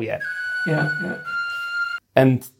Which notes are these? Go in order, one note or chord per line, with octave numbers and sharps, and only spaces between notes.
G#6
F#6
F6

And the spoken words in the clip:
yet. Yeah, yeah. And